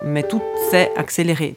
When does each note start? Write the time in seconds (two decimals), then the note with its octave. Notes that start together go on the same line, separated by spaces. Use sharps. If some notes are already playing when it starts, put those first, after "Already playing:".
Already playing: D5
0.23 G4
0.39 A4
0.54 A4
0.61 F4
0.68 G4